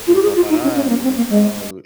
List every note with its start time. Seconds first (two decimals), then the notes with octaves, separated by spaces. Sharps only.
0.07 F4
0.15 G4
0.23 G#4
0.36 F4
0.50 D#4
0.63 C#4
0.76 C#4
0.85 C4
0.89 A#3
1.03 C4
1.17 A#3
1.30 G#3